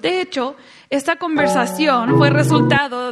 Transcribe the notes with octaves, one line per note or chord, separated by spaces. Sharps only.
F#3 A4 D5 G#5
C3 D#3 F3 C4 E4 G#4
F3 A#3 D#4 B4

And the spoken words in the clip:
De hecho, esta conversación fue resultado